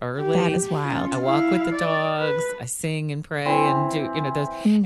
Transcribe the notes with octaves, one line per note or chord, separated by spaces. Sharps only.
G4
C#4 F4
E4 F5
D5
B4
E3 C4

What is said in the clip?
early. That is wild. I walk with the dogs. I sing and pray and do, you know, those. Mm-hmm.